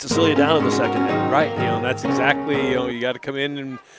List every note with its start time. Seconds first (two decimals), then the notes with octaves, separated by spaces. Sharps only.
0.11 G#2 G#3 A#3
0.23 A#3
0.36 C#4
0.48 A#3
0.59 G#2 G#3 C#4
0.72 C#4 F#4
0.84 F#4 A#4
0.96 C#4 F#4
1.08 G#2 D#3 F#3 A#3 D#4 G#4
1.40 A#3
1.56 G#2 D#3 F#3 A#3
2.05 C#2 C#3 A#3 C#4
2.54 C#2 C#3 A#3